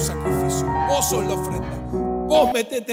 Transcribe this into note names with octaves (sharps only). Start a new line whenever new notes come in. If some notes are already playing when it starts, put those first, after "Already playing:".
Already playing: D2 A#4
C#3 F#3 E5
D2 A#5
G5
F#5
G5
D3 F#3
B1
B2 F#3
F#5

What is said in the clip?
sacrificio, vos sos la ofrenda, Vos metete